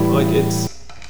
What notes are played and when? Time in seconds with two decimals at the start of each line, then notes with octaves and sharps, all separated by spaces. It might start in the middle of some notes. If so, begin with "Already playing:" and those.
Already playing: A2 E3 G3
0.13 E3
0.35 A2